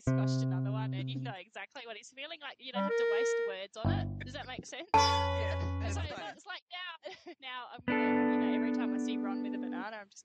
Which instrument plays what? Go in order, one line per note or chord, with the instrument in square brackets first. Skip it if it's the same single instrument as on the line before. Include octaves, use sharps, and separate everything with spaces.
[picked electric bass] C3
[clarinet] G3
A#4
[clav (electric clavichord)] G1 E4
[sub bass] F2 [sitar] C#4 B4 [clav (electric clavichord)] A4 [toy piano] A5
[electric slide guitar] B3 D4 A4